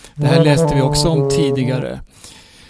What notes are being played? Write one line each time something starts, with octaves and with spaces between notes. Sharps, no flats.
D3
E3
D3
E3
D3
C#3
D3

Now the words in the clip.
Det här läste vi också om tidigare.